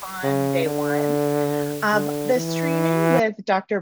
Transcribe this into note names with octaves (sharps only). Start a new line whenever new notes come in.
C#3
D3
D3
E3